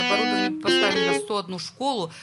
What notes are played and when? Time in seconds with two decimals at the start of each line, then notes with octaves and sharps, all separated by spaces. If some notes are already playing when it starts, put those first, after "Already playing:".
Already playing: B3
0.12 D#4
0.67 C4 F4
0.81 G#4
0.90 D4
0.95 C#4 A4
1.09 G#4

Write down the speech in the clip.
Оборудование поставлено в 101 школу.